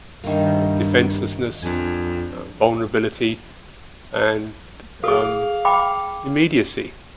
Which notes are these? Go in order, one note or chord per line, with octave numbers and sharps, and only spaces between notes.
G2 D#3 A3 A#3
F2 D4 G#5
G#4 A4 F5
G5 B5 D6